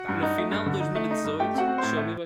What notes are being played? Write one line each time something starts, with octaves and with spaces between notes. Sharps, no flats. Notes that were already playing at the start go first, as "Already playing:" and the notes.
Already playing: F#4 F#5
G2
D#4
A3
G2
D3
D#4
A3
D#4
G2
A3 G4 G5
C4 F#4 F#5
C4
A2 C5
A3